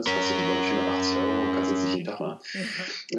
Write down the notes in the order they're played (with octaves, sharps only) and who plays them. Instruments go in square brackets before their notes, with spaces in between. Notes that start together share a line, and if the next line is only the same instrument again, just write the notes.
[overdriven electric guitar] C#4 A#4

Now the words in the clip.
Das kostet ja, glaube ich, 180 Euro, kannst du jetzt nicht jeden Tag machen. Mhm.